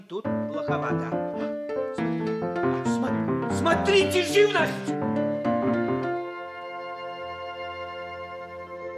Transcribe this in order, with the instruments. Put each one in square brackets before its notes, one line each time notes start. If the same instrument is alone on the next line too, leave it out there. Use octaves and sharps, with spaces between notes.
[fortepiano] A2 [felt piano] D4
[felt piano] D4
[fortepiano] D3
[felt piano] A4
[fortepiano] E3
[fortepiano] F3 [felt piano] D4
[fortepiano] A3
[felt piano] D4
A4
[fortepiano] C4
[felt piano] E3 [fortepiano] A#3
[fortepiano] A3
[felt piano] A4
[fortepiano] F3
[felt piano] F4
[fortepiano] C3
[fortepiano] A#2 [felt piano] A#3
[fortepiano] A2
[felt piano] E3
[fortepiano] C3
[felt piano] A#3
[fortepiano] G2
[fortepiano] F2 [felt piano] G3
[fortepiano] G2 [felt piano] D4
[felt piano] D3
[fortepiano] C3 [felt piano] G3
[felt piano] D3
[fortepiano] A2
[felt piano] D4
[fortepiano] A#2 [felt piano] D4
[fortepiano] C3
A#2
[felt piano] F4
[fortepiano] C3
[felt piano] F4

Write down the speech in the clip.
тут плоховато. А, смотрите, а, смо смотрите, живность!